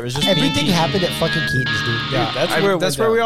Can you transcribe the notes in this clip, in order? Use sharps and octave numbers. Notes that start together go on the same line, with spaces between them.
G3 C4 C#4 A4
D2 G#2 D3 D#4
G#6
C3 D#3
E4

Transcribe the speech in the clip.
It was just me and Everything Keaton. happened at fucking Keaton's, dude. Yeah, Dude, that's I- where it that's went where we down.